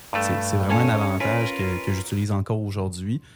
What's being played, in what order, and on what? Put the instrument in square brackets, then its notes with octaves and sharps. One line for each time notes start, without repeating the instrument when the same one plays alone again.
[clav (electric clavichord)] G2 A3
[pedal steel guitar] C#4 C#5 [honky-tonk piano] A4 G#5
[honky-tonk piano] C#4 [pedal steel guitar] F4 A#4 B4 [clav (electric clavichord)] G#5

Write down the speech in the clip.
c'est vraiment un avantage que, que j'utilise encore aujourd'hui.